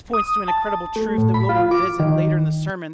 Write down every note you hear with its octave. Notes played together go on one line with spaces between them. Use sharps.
D#6
A5
A3
A2
B5
F4
D6
D#3